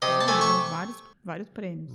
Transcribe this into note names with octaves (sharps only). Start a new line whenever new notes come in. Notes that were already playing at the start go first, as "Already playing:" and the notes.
C3 D#5
A5
A3 G#5
C#6